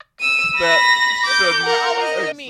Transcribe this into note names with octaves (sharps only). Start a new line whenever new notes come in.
E6 D#7
B5 A#6
D6 G6
A#4 F#5
D#5